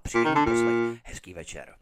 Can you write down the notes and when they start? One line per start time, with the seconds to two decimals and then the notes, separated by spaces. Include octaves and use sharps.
0.14 A#2
0.25 D#3
0.35 D3
0.46 A#2